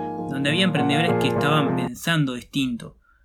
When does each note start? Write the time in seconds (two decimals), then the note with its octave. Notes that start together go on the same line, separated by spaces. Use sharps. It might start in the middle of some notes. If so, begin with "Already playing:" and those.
Already playing: G#2 F3 A#3 G#5
0.18 G#2 F3 A#3
0.48 A#2 F3 A#3
0.77 A#2 F3 A#3 F#5
0.92 F5
1.07 A#2 F3 A#3 G#4
1.22 G#4
1.36 A#2 F3 A#3
1.66 C3 F3 G#3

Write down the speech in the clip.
donde había emprendedores que estaban pensando distinto,